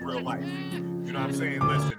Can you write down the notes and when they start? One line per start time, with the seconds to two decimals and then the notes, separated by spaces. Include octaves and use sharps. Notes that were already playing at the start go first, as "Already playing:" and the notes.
Already playing: F2
0.26 C#3
0.71 F3
1.16 C#3
1.61 D2 D6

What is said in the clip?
real life. You know what I'm saying? me- Listen,